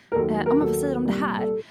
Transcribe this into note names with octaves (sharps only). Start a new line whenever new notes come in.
A#4
D#2 D#3 F#3 A4
A#4
D#2 D#3 F#3 A4
C2 A#2 G3
A4